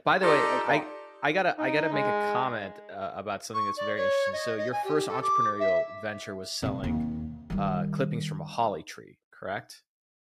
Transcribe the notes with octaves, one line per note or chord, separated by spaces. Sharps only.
D#4 F4 G4 A4 D5
D#4
G#3
C#6
D5
C#5
D#5
D#5
G#5
G4
A4
D6
E5
C3 A3
D#2
D#3 G3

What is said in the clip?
By the way, I, I, I gotta I gotta make a comment uh, about something that's very interesting. So your first entrepreneurial venture was selling uh, clippings from a holly tree, correct?